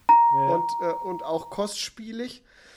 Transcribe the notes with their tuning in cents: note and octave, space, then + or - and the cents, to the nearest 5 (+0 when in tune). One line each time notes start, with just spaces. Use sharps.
A#5 +5